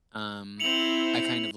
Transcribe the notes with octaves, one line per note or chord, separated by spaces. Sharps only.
C4 E4 C#7 F7 F#7